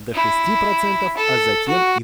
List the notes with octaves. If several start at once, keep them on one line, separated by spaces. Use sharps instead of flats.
E4
A4
F#4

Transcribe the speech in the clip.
до 6%, а затем и